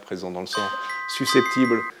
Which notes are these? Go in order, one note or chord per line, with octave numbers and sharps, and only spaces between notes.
C6 D#6 G6
B6
C6 D#6 G6 B6
C7
B6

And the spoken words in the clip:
présents dans le sang susceptibles